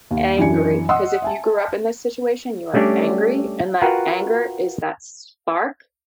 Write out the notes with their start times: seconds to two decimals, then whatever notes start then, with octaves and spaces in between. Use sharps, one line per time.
0.11 D#2
0.38 F#2 E3 D4 G#5 C#7
0.89 D#5 F#5 C6 D#6 E6
1.22 E5 G#5 A5
2.74 G3 A3 C#4 D4 G4 D5
3.82 F4 F#4 A#4 B4 F#5 G5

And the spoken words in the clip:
angry because if you grew up in this situation, you are angry, and that anger is that spark,